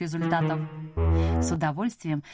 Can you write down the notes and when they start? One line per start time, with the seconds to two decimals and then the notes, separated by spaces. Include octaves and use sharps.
0.21 E3
0.40 D#3
0.97 E2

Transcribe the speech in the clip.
результатов. С удовольствием